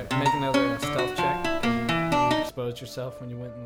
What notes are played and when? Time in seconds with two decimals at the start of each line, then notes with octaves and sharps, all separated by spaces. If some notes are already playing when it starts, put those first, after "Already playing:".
0.11 C3
0.26 A#5
0.54 C#4
0.82 D3
0.98 F#4
1.18 F3
1.44 E4
1.63 A#3
1.89 E3
2.12 D4
2.31 D#4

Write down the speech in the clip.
right make another uh, stealth check because you you exposed yourself when you went in